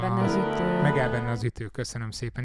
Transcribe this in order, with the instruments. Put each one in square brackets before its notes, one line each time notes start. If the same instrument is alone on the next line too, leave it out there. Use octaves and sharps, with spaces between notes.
[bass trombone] D2 [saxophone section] B3 [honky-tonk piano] E4 A#4